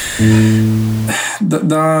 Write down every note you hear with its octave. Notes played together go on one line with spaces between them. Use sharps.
A2